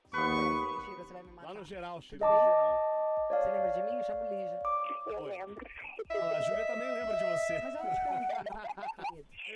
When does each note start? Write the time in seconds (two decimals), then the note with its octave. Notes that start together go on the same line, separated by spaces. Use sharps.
0.14 D#2 B3 B4 C#6
2.21 D#5 A5 D6
3.30 C#5 D5 F5
4.65 D6
6.11 D#5 E5
6.32 D#5
7.08 D#5
7.79 F#5